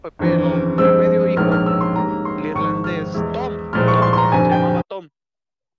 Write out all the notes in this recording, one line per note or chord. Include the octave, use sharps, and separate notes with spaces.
G1 F2 E3
G2 F3 G#3 C4 E6
A#1 G#2 F3 A#3 C#4 F6
F6
E6
C6
G#2 G3 A#3 C#4 A#5
C6
G#1 G#2 F3 C#6
F6
E2 E3 G#3 E4
C2 A#2 F3 G#3 F6
C#6
C6
C6
A#5
G1 F2 C3 G#5
G5